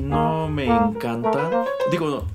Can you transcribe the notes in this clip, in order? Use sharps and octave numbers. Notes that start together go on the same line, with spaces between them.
A#3 G#4
A#3 A4
A#4
A3 A#4
B4
A#3 C5
C#5
C5